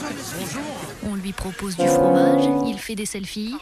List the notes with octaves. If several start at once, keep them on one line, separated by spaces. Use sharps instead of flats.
D3 F3 B3 C#4